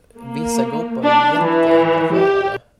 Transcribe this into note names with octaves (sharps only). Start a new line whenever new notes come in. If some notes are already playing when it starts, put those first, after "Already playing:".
A#3
D4
E3
G4